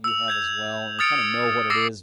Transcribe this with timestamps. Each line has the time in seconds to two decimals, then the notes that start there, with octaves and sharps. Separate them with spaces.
0.04 E6 F7
0.28 G6 G#6 F7
0.99 D#6 F6 A6 C#7 D7
1.70 D6 E6 A6 A#6 C7 C#7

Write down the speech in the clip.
you have as well, and we kind of know what it is